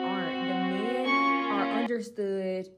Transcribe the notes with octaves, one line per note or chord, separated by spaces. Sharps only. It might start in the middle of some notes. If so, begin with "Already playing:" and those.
Already playing: C4 F#4
A#3 C#4 F4 C#6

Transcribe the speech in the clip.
aren't. The men are understood